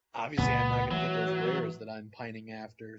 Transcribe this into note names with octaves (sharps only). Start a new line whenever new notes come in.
C#2 A#2 B3
E3 F#3 A3